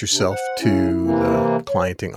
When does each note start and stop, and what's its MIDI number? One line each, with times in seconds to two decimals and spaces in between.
0.10 0.24 48
0.10 0.25 62
0.30 0.58 72
0.30 0.59 78
0.60 0.89 49
0.60 0.89 61
0.60 1.31 64
1.03 1.57 48
1.03 1.57 52
1.03 1.57 58
1.67 1.85 73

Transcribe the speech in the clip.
yourself to the clienting